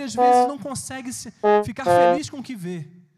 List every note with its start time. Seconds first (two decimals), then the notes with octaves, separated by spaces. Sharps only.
0.18 B3
1.44 G#3
1.87 F3